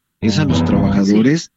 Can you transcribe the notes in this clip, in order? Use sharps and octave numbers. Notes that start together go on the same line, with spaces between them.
G2
F#2 E3 A3 B3
E1 C2 G2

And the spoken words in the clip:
es a los trabajadores